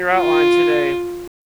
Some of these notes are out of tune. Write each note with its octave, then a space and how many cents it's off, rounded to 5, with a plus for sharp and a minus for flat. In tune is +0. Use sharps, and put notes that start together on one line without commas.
F4 +5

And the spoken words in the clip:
your outline today,